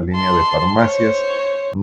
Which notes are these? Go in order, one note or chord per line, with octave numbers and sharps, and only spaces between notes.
A5 C6
C5 C#5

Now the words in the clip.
línea de farmacias un